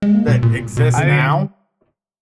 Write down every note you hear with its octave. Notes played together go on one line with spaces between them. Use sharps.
G#3
A#3
B2
A#2
B2
D3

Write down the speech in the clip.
that exist I now?